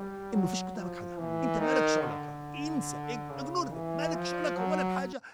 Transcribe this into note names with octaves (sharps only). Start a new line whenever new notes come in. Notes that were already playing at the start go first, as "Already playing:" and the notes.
Already playing: G3
F#3
F3
E3
D#3
D3
C#3
E3
F3
F#3